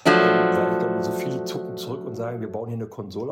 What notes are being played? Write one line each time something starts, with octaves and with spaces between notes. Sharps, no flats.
F3 F#3 A3 D4